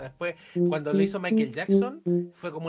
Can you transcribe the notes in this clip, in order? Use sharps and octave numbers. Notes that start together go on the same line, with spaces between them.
F3
G3
A3
G3
F3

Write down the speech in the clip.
Después, cuando lo hizo Michael Jackson, fue como